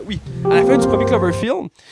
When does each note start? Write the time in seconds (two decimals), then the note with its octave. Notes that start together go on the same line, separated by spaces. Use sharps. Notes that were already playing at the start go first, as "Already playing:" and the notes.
0.08 C#2
0.26 C3 F3
0.44 C#2 G4
0.54 A#3
0.63 C3 F3 C4
0.72 A#4
0.81 G2 C5
1.00 F3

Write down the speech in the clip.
Oui, à la fin du premier Cloverfield,